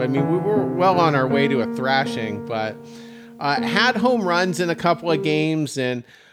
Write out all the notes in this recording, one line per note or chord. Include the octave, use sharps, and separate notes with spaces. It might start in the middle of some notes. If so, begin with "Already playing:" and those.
Already playing: D3
E3
C3
D3
A#3
A#3
A#3
G3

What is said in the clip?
I mean, we were well on our way to a thrashing, but uh, had home runs in a couple of games and